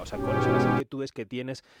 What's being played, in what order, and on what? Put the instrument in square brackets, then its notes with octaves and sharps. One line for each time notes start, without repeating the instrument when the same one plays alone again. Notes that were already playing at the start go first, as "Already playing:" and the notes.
[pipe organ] G#2 B2 C#4 G4